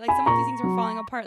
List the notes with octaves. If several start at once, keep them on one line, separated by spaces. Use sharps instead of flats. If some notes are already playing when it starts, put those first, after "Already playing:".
G#5 B5
A#2 A#5 C#6
F#3